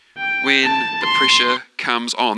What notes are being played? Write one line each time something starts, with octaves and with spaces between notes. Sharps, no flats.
G5
A5
C6